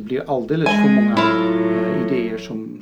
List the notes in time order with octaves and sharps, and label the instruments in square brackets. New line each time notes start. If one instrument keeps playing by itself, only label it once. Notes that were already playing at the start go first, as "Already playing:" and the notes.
[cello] G#3 [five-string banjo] G#5
[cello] A2 F#3 [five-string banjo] E4 F4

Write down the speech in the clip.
blir alldeles för många uh, idéer som,